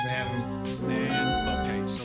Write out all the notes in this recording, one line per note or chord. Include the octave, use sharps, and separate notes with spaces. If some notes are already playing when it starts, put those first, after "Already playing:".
Already playing: G#5
G3 C4
D#3 F#3 A3 C4
F#5
G3 C4